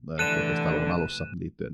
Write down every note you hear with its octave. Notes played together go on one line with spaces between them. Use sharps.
C3 E3 A3 D4 A4 F#6 D#7 E7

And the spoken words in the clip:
1900-luvun alussa liittyen